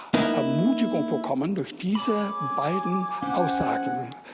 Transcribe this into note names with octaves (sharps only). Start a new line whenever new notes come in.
A#3 B3 D#4 E4 A#4 B4
C#5 G#5 B5 D6
C#4 C5 F#5 G5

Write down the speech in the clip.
Ermutigung bekommen durch diese beiden Aussagen,